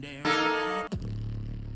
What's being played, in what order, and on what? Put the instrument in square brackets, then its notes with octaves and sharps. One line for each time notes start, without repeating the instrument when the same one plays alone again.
[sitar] A#3 D#4 A4